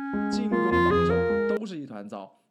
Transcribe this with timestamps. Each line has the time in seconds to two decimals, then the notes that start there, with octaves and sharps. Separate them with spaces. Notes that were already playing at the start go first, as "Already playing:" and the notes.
Already playing: C#4
0.13 G#3
0.33 G#3
0.51 A#3 F4
0.71 F2 F4
0.90 F2 G#4
1.09 F4 A#4
1.30 G#3